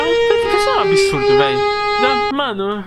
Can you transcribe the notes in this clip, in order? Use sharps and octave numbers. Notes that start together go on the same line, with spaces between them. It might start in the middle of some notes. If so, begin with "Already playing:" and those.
Already playing: A#4
G#4
G4
G#4
G#4